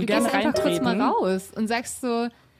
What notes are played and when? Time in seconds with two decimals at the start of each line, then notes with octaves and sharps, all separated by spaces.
0.11 C#4 B4 C#5
0.54 G4 A4 D#5